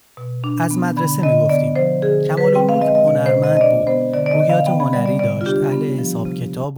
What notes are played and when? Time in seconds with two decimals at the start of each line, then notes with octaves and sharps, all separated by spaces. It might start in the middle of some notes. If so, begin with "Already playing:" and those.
0.17 B2
0.44 D4
0.71 B3
0.97 D3 B5
1.23 D3 D#5
1.49 B3 D5
1.75 F3 C5
2.02 D3 G#4
2.29 D3
2.37 B4
2.55 C4 G5
2.69 F5
2.81 G#3 D#5
2.95 D#5
3.08 B2
3.26 C5
3.35 B2
3.43 D#5
3.57 D#5
3.61 D4 D5
3.87 B3 C5
4.14 D3 D5
4.26 D5
4.31 D#5
4.40 D3
4.49 F5
4.66 B3 G5
4.80 B5
4.93 G3 D5
5.06 D5
5.19 C3 D5
5.41 F4
5.46 D4 G4
5.72 B3
5.99 F3
6.26 C3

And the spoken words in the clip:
از مدرسه می گفتیم. کمال الملک هنرمند بود. روحیات هنری داشت. اهل حساب کتاب